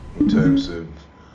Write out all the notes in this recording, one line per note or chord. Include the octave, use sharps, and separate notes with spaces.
D4
G#3
A3
D#3
C#4